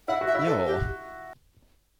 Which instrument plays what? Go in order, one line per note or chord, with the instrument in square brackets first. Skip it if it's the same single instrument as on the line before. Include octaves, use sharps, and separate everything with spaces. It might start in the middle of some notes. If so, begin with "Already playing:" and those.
[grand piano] E4 [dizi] F#5
[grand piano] F#4
[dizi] E5
[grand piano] E4
[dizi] A4
G4